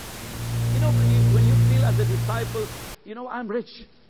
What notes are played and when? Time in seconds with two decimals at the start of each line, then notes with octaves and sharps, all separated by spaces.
0.15 A#1 A#2